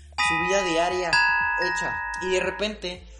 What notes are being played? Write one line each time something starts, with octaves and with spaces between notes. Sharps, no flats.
G#5 B5 D#6 A#6 B6 D#7
A#5 B5 F#6 G#6 E7
A#6